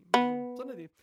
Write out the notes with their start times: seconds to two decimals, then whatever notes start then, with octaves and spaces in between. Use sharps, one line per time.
0.14 B3